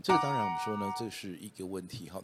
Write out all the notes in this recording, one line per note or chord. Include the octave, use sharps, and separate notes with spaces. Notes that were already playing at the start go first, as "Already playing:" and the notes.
F#5 A#5 D6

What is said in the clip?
这个当然我们说呢，这是一个问题哈。